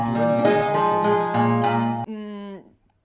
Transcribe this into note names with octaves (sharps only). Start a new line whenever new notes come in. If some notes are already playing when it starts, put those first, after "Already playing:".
Already playing: A#2
G3
D4
G#3 D#4
F3
G#3
A#2
A#2